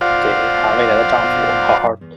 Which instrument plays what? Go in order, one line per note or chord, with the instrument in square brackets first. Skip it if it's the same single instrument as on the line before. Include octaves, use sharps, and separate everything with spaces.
[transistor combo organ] F4 C5 D5 F5 F#5